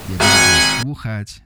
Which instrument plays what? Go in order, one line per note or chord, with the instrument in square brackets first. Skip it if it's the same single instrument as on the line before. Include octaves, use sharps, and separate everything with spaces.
[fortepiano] G#1 [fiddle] F#5 [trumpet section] G#5